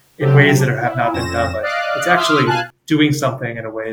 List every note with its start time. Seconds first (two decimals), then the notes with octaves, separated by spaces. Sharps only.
0.20 C3 F#3 A3 C4 G4
0.80 E4
1.13 F2 C4 C#4 A#6 E7
1.62 D5 D#5 F5 F#6
2.16 E5 C6 D6 D#6 F6 B6
2.46 B2 F5 G#5 A5 F#6